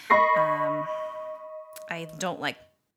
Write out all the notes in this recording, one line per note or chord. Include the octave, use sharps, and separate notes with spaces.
D#5 B5 C#6 A#6 C7